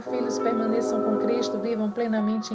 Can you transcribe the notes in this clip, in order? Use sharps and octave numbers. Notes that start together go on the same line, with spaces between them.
G#2 B2 C4